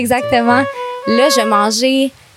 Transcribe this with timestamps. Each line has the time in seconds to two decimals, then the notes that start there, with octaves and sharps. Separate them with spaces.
0.19 D5
0.47 C#5
0.76 B4
1.05 C#5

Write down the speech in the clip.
exactement. Là, je vais manger